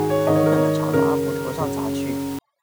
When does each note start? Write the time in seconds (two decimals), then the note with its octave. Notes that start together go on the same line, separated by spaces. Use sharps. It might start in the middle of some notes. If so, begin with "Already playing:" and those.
Already playing: G#2 D#3 F#4 G#4
0.10 C#5
0.26 G#2 D#3 D#5
0.36 C#5
0.46 A#4
0.56 C#5
0.93 F#2 C#3 A#4
1.60 F#2 C#3